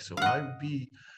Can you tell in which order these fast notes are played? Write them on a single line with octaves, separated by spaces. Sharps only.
F5 F#5 D#5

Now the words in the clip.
So I would be,